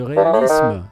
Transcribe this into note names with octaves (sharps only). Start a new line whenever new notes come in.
G2
E3
A2
C3
D#3